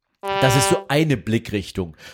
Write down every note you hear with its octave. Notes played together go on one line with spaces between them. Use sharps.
G3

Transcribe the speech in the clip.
Das ist so eine Blickrichtung.